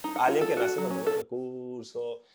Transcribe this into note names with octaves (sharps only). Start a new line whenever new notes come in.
D#4
F#5
F4
A4
F#4
F#3
C#4
A4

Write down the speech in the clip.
alguien que nace con todos los recursos,